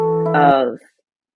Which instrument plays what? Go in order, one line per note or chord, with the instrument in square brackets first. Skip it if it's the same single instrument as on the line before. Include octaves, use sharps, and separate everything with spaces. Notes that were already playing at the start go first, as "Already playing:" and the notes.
Already playing: [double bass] E3 [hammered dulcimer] F#4 A4
[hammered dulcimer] E4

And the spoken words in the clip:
of